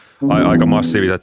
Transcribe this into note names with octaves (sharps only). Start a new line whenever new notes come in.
C#3
E2
F#2
E2